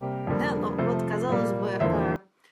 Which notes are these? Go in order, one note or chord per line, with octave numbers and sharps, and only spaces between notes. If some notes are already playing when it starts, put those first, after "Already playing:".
Already playing: C3 G3 A#3 G4 A#4
F2 D3 G3 A#3
C3 F3 A3 A4 C5
A#2 G3 A#3
E2 D3 F3 A#3 C5 E5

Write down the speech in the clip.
Да, но вот, казалось бы, э,